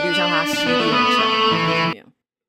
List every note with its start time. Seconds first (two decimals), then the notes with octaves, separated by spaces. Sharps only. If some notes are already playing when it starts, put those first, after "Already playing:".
Already playing: D4
0.53 D4
0.66 B3
0.80 A3
0.92 B3
1.18 A3
1.51 E3
1.68 E3